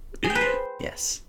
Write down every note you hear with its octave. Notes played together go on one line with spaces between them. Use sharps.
G#4
G5
B4
C5